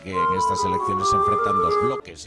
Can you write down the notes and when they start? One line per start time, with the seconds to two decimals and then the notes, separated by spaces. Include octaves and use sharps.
0.14 A#4 C6
0.35 A4 B5
0.57 G#4 B5
0.79 F#4 C#6
1.01 G4 D6
1.23 G#4
1.39 A#4
1.45 A4
1.57 A4
1.66 G#4